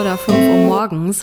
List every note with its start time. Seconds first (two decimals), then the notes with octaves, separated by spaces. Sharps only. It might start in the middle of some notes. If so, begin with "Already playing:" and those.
Already playing: C5
0.29 A3 C4